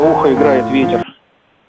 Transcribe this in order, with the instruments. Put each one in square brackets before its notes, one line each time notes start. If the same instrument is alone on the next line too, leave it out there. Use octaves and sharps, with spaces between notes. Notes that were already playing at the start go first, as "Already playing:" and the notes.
Already playing: [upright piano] F2 D#3
A2 F4
F3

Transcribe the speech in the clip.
уха играет ветер.